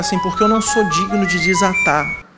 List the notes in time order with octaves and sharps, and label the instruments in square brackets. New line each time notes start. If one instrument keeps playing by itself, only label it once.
[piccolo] G#5
B5
E6
C#6
G#5
D6
F5
B6
C7
B5
D7
C#7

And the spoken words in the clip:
assim: porque eu não sou digno de desatar